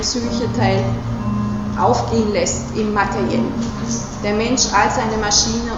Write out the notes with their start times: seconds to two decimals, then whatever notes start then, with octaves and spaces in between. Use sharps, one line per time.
0.23 F3 G3 A#3
0.40 A#2
0.55 A#2
0.71 F3
0.86 F3
1.02 A#2
1.17 A#2 G#3
1.33 F3
1.47 F3
1.64 A#2
1.80 A#2
1.94 F3
2.04 C4
2.10 F3 G3 A#3
2.26 C3
2.41 C3
2.56 F3
2.72 F3
2.87 C3
2.95 C4
3.03 C3 G3 A#3
3.15 A#3 C#4
3.19 F3
3.26 A#3 C#4
3.35 F3 G#3 C4
3.50 C3 G3 A#3
3.66 C3 G#3
3.80 F3 G3 A#3
3.96 D#3 G3
4.11 C3 G#3
4.27 C3
4.42 D#3 G#3
4.58 D#3
4.74 C3
4.88 C3
5.04 D#3
5.20 D#3
5.35 C3